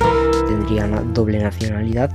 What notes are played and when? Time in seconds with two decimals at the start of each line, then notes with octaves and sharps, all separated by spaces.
0.01 E3 A#4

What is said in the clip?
Tendría doble nacionalidad